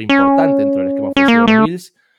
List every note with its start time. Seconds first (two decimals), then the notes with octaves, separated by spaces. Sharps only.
0.09 C#4
1.17 C#4
1.28 A#3
1.48 A3